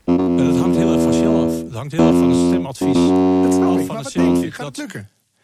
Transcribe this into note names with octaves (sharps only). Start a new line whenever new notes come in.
F2
F#2
F2
F2
E2
E2
F2
F#2
F2
F#2
F2